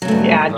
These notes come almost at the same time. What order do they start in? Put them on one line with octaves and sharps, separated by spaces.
F#3 C#3 A3 G2 B3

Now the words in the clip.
Yeah, Love it.